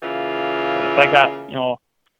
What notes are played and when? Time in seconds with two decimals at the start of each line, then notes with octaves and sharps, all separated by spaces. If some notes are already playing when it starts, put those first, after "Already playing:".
0.03 C#3 E3 A#3 F4